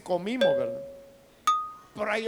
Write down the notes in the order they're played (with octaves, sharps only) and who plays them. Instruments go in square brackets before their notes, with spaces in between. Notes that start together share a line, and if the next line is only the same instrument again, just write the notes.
[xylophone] C#5
D#6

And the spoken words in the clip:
comimos, ¿verdad? Pero hay